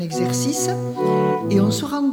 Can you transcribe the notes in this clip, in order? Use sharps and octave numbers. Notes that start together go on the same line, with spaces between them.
B2 B3 F#4
B2 B3 F#4
D3 F#3 A3 F#4 B4
A2 E3 B3